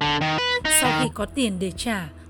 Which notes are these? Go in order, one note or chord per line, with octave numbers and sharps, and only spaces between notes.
D3
D#3
B4
D#4
D#3